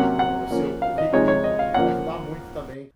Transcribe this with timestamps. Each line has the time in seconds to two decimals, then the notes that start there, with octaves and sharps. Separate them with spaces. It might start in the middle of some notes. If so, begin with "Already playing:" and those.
Already playing: C3 F#3 A#3 C#4 F#5
0.19 F#5
0.51 F3 A#3 C#4
0.82 F5
0.98 D#5
1.13 C3 F3 G#3 D#4 C#5
1.28 C#5
1.44 D#5
1.59 F5
1.74 F3 A#3 C#4 F#5